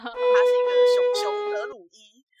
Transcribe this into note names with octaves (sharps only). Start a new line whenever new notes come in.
B4
B4
G#4